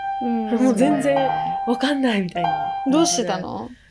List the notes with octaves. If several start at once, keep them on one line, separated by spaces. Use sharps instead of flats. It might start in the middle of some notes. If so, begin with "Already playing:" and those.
Already playing: G5
F5
D#5
F5
G5
G5
F5
G5
F5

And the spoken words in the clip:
うん。もう全然わかんないみたいな。どうしてたの？